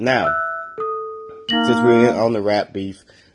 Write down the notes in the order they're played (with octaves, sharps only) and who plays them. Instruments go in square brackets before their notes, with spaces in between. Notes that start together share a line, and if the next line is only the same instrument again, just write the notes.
[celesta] E5 E6 F#6
A4 D#6
[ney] A#3 [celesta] D#4 A#6 F#7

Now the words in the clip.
Now, since we're on the rap beef,